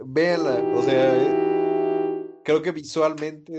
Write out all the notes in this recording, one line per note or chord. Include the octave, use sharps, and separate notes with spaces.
E3 D#4 E4 F#4 G4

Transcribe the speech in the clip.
véanla, o sea, eh, creo que visualmente